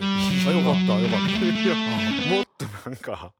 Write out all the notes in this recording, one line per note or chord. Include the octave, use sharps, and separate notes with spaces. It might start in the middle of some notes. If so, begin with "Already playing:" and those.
Already playing: G3
F#3
F#3
A3
G3
G3
A3
A3
A3
C#4
B3